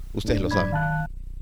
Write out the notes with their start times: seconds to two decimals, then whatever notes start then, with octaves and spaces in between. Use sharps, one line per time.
0.25 A2 D4
0.51 C#2 G#2 F#3 D5 B5 G#6
0.71 D#3 F5 A5 F#6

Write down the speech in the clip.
Ustedes lo saben.